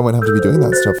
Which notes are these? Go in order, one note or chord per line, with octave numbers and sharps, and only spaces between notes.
A4 E6 G6
C5
F#4
C5 F#6 A6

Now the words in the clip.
wouldn't have to be doing that stuff